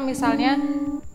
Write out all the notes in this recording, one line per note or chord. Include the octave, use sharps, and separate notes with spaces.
D4
C#4
D4